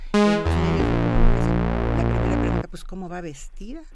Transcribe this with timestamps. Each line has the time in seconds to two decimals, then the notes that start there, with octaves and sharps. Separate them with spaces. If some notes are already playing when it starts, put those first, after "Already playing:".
0.14 G#3
0.45 E2
0.79 A#1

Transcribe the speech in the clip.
en los medios de comunicación, la primera pregunta, pues, ¿cómo va vestida?